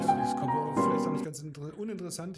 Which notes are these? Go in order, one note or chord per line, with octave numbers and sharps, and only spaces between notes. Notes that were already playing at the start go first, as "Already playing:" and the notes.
Already playing: B2 G#3 C#4 F4
G5
G#5
A#5
B2 G3 A#3 C#4 C6